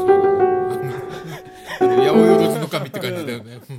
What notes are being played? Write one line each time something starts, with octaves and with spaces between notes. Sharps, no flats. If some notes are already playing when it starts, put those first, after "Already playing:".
Already playing: F#4
G4
G4
F#4
F#4
G4
A3
G4